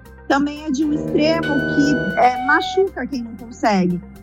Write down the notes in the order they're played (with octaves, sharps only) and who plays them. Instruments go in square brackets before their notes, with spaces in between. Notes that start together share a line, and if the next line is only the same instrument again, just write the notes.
[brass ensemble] D#2 B2 E3
[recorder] F#6
F#5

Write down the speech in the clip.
também é de um extremo que é, machuca quem não consegue.